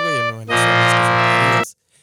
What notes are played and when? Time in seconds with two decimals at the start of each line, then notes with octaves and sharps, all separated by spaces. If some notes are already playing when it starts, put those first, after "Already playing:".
Already playing: D5
0.49 A#2 F3 A#3 D#5
1.17 E5